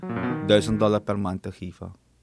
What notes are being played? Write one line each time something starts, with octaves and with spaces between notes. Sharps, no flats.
F#3
A#2
F#2
B2
D#3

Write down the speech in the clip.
1000 dollar per maand te geven.